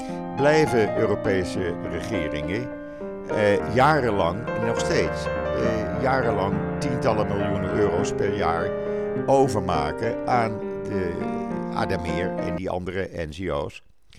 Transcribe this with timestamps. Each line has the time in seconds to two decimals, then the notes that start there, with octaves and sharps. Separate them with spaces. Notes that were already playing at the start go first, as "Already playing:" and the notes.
Already playing: C4 D#4 G5
0.09 F3
0.38 F3 G#5
0.53 G#5
0.66 A#2 F5
0.87 D#5
0.96 D#4 D5
1.25 C4
1.54 F3
1.84 D#4
2.13 D4 C5
2.43 D4
2.72 D4
3.00 G3
3.30 D#4 A#4
3.59 D#2
3.89 D#4
4.18 D#2
4.47 F3 C5
4.62 A#4
4.77 D#2 C5
4.91 D5
5.06 D#2 C5
5.26 C5
5.36 D#2
5.45 D5
5.64 F2 D#5
5.94 D3
6.23 D3 F5
6.52 F2
6.81 D3
7.10 D#2
7.40 D#2 D#5
7.69 G#3
7.98 C3
8.28 G#3
8.57 G#3 D5
8.86 G#3
9.16 C3
9.45 C3
9.74 C3 A#4
10.04 D4
10.33 G3
10.62 G3
10.92 G3
11.21 A#3
11.50 F3
11.79 F3
12.08 F3 C5
12.38 D#4